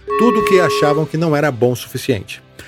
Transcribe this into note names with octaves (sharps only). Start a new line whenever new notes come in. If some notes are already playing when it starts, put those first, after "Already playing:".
G#4 C#6